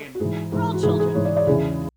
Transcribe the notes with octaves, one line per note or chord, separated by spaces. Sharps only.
F#4
G#2 E3 G#4
G#2 E3
F#4
G#2 E3 G#4
G#4
G#2 E3 C#5
D5
D5
E2 C#3 E3 G#4